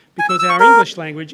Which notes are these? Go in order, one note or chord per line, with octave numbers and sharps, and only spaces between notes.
G#5
E6
E6
C#6
A#4